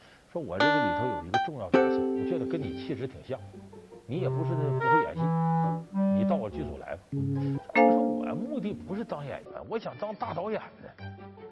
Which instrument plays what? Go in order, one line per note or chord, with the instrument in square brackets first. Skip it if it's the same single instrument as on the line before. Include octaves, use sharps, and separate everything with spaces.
[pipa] D4
G5
[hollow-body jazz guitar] C4 G4 A4 F#5
[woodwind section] C3
A#4
E3
G3
D2
[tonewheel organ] C#3
[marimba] A#3 D4 A4 C5 F5 G#5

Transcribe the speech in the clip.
说我这个里头有一个重要角色，我觉得跟你气质挺像，你也不是不会演戏，你到我剧组来吧。张力说，我目的不是当演员，我想当大导演呢。